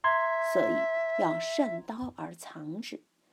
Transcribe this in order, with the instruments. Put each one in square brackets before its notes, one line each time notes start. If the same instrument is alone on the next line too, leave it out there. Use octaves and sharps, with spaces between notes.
[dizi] E5 [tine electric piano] A#5 C6 G#6